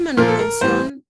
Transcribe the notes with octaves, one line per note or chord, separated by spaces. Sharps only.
A#2 F3 A#4
A4
A#4
A2 E3 G3 C5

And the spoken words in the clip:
manutención